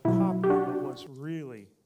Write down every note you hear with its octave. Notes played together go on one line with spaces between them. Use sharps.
B2 F#3 E4
G4
D4 F#4